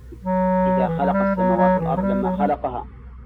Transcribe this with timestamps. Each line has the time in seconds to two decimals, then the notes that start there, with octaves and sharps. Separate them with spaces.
0.24 F#3
0.87 E3
1.00 F#3
1.13 G3
1.35 F#3
1.57 F#3
1.79 E3
1.96 F#3
2.01 G3
2.24 F#3
2.37 G3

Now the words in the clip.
إذا خلق السماوات والأرض لما خلقها